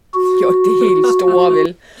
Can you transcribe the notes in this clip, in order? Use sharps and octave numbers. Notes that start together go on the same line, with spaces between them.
F#4